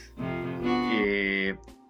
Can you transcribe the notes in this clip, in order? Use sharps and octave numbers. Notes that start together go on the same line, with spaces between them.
F2 C3 F3
B3 D4 F#4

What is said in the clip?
Eh,